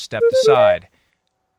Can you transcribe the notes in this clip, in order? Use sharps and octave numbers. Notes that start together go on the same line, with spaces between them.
A#4
C5
A4
D#5